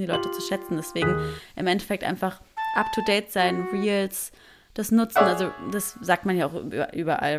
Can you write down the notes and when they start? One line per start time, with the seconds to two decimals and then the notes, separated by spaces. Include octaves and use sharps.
0.12 F4 G4 F#7
1.02 D#2 G#4 D#6 F#6 B6
2.57 A5
3.37 F#4
5.16 G#4 C#5 D5 E5 F#5